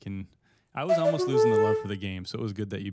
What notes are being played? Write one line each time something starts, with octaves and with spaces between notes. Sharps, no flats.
E5
D5
F#4
A4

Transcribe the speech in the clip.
can. I was almost losing the love for the game, so it was good that you